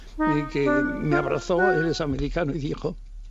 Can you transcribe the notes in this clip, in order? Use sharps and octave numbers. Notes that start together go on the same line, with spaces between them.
D#4
D4
F4
F#4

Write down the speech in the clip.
y que me abrazó, él es americano, y dijo,